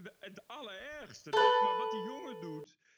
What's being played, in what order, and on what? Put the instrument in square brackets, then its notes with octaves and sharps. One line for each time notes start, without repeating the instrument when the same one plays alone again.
[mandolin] A4 B4